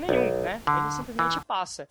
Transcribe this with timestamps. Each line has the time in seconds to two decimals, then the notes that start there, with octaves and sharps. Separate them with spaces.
0.09 B1
0.67 D3
1.19 E3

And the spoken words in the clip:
nenhum, né? Ele simplesmente passa.